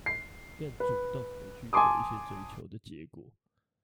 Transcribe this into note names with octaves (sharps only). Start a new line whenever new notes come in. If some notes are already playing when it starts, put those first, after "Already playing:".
C7
B4
G#5 A5 C6 D6 D#6